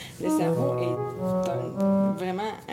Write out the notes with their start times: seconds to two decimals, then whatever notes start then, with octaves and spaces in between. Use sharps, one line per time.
0.23 D#4
0.39 E3
0.55 B2
0.97 G#4
1.16 F#3
1.52 B2
1.75 G3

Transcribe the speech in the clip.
le cerveau est vraiment